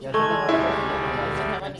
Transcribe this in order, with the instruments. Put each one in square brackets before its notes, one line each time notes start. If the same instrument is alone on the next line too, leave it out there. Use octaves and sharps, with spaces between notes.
[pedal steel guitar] G#3 [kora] A3 [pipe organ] G#6
[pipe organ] D2 G3 [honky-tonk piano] E4